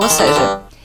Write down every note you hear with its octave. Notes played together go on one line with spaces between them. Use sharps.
G#3
D#3
A2
D3
G2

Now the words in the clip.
Ou seja,